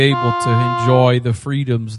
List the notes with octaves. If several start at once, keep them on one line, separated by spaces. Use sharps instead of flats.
F4